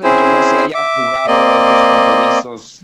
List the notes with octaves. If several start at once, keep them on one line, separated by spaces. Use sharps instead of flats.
C4 C#4 E4 G#4 C5
E5 D6
A#3 C4 D5 D#5